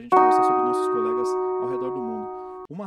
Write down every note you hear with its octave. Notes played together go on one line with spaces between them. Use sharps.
D#4 F#4